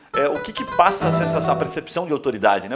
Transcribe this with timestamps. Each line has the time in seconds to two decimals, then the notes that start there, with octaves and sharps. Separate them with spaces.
0.14 A4
0.35 B4
0.57 C5
0.68 C5
0.72 B4
0.86 G4
1.01 A1 G2 E3 A3 F#4
1.12 E4
1.23 D4
1.33 E4
1.44 F#4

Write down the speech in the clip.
É, o que, que passa a sensação, a percepção de autoridade, né?